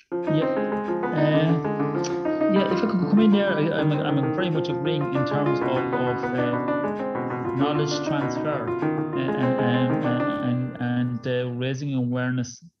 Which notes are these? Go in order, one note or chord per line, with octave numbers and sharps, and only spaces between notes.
F3
D#4
C4
G#3
G#3
F3
B3
D#4
D3
D3
G#3
D3
F3
F3
D#4
D#4
G3
F4
F4
D3
F4
G3
G3
G3
D#3
C4
D#3
D#3
F3
F3
F3
F3
F4
D4
G#3
F4
B2
B2
B3
B2
B3
D4
B2
D4
G#3
C4
B2
B2
F4
D3
F4
D4
D#4
B2
D#4
B2
F4
D#3
D#3
F4
G#3
C4
G#3
C4
D#3
D4
D4